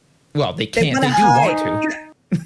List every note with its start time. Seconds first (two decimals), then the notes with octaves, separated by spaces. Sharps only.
1.14 G#5
1.45 D#4